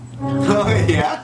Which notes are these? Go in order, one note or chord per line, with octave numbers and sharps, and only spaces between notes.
G#2 C3 C#4
G#1 F2 C#3 E3 F3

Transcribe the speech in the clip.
oh yeah.